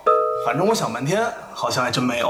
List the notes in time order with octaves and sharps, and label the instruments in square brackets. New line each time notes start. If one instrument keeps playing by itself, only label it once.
[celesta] A4 B4 D#5 D#6 E6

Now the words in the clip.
反正我想半天，好像还真没有。